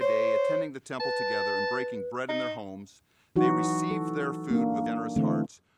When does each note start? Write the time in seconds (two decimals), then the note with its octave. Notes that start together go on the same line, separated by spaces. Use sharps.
0.01 C5 C#5
1.00 B4 A5
2.29 D#4
3.36 E3 F#3 D#4 F#4
3.91 A4
4.51 A#3 D4
5.16 D3 E3 A3 C4